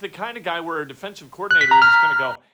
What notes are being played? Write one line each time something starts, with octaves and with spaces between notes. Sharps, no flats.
F#6
B6
A#5
F6